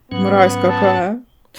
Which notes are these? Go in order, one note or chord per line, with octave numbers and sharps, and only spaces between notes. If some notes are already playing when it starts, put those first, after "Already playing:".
G#2 F#3 B3 C#4
A5